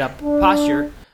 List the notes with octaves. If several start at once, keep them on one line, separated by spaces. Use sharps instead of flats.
D4